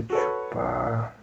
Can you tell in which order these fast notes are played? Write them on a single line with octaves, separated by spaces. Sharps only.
F#4 A4 C#5 B4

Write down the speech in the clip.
a te chupar, a